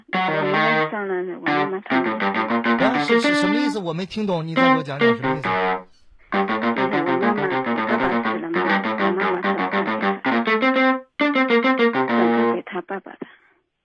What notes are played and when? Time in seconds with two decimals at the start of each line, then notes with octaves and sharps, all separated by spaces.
0.14 F#3
0.28 D#3
0.41 D3
0.54 D#3
1.48 D3
1.92 C3
2.06 A2
2.21 G2
2.36 A2
2.50 A#2
2.66 A#2
2.80 C3
2.95 D3
3.09 A#3
3.24 D4
4.57 C4
5.01 A#3
5.24 C3
5.45 F#2
6.34 G2
6.49 A2
6.63 A#2
6.78 C3
6.93 D3
7.08 C3
7.22 A#2
7.38 D3
7.52 C3
7.66 A#2
7.78 A2
7.89 A#2
8.00 C3
8.11 A#2
8.25 A2
8.56 F#2
8.66 F#2
8.69 G2
8.85 A2
9.00 G2
9.21 F#2
9.44 G2
9.59 F#2
9.73 G2
9.87 A2
10.02 G2
10.26 C3
10.32 A#2
10.47 A3
10.62 C4
10.76 C4
11.21 D4
11.35 C4
11.50 A#3
11.64 C4
11.79 A#3
11.95 C3
12.09 A#2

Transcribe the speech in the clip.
我们家是上了，我妈妈他们也上了。不是是什么意思？我没听懂，你再给我讲讲什么意思？就是我妈妈，我爸爸死了嘛，我妈妈转嫁给他的，转嫁给他爸爸的。